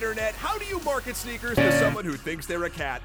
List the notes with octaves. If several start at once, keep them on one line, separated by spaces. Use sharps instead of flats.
A#2 D3 C#4 D5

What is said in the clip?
internet? How do you market sneakers to someone who thinks they're a cat?